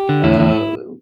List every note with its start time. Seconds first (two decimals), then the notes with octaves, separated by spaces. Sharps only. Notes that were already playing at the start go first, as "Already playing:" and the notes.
Already playing: G4
0.09 D3
0.23 E2 E4
0.39 E2